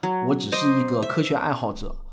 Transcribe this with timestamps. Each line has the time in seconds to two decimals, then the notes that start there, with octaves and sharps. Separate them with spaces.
0.03 F#3
0.52 C5 D#5 D6
1.02 E5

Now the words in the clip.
我只是一个科学爱好者。